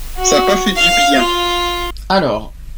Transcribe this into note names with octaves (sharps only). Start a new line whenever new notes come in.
F#4
F5
F4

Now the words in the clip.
Ça n'a pas fait du bien. Alors,